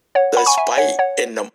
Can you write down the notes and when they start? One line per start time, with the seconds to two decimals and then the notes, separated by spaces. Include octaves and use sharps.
0.15 C#5 F#5
0.37 F#5 B5
0.46 G#5 C#6
0.57 E5 G#5
0.78 C#5 F#5
0.99 C#5 F#5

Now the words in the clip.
த ஸ்பை என்னும்